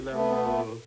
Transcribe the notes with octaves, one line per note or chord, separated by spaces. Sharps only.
A3 B3